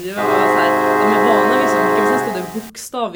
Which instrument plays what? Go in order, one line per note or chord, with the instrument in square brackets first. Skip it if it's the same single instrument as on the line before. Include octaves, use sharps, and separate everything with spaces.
[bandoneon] G#2 C3 F#4 G#4 C5 E5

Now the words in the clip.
Det var bara Ja. så här, de är vana vid så mycket men sen stod det en bokstav